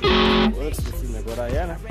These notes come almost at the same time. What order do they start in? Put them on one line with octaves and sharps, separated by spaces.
G#4 F#4 A3